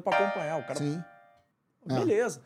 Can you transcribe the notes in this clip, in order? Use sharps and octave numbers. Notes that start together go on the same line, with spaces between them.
D5 D#5 F5 G5 A#5